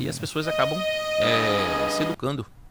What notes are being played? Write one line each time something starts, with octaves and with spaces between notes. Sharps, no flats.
D#5
G2 G#4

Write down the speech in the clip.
E as pessoas acabam é, se educando.